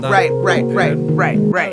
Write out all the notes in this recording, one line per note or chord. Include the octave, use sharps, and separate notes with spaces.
C3 C5
A#4
C3 G#4
F#4
A#3
D#3
D#3
G#3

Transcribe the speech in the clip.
that Right, right, right, right, right.